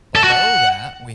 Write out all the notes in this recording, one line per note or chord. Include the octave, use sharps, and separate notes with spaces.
A4
F#4
F#5